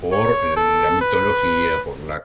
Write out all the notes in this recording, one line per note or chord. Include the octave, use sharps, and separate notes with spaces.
C#5
A4
B4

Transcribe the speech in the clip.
por la mitología, por la